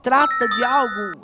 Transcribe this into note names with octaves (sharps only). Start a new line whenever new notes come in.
E6
A#6
A6
D#6
F#6